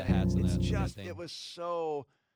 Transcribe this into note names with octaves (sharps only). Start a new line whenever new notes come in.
B1 F#2 F3